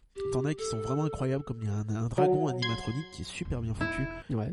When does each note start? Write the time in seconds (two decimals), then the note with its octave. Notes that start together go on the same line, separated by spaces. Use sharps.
0.16 G4
0.59 A4
2.18 F#3
2.62 C6 G#6
3.45 E1
3.81 E4